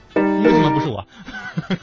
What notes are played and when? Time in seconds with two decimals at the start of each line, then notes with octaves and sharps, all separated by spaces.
0.16 G3 D#4
0.45 D#4 A#4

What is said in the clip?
因为什么不是我？